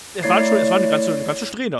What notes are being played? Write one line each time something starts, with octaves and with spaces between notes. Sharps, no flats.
A3 E4 C#5 D5 C7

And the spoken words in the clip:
Es waren schon, es war eine ganze, eine ganze Strähne.